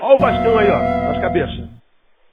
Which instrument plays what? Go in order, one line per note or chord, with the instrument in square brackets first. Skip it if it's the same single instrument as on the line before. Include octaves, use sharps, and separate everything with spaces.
[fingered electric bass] E1 A#2 F#3 [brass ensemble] B3 [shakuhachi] E5 [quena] F5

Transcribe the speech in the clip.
Olha o Vascão aí, ó, nas cabeças.